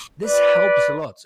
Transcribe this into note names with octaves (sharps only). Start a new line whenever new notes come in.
C4 F4 B4 D5